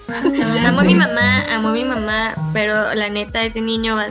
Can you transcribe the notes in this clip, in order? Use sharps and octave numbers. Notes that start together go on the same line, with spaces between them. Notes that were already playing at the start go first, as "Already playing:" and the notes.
A#3
C#4
D#3
F3
F#3
D#5
G2
D4
D4
E5
D#3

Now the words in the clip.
Amo a mi mamá, amo a mi mamá, pero la neta ese niño va a